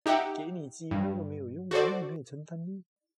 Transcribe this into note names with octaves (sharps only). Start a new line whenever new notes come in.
D#4 G4 E5 F#5
G2
F#4 A4 C5 D5